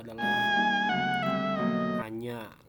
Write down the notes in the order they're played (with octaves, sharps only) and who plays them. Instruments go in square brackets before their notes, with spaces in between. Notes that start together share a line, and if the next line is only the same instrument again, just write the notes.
[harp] A2 E3 G#3 C#4 F#4 [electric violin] G#5
[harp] G3 A#3 D#4
[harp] D2 C#3 F#3 B3 [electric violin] F#5
[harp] D3 G3 C4 [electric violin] E5
[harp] B2 F#3 A#3 [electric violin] D#5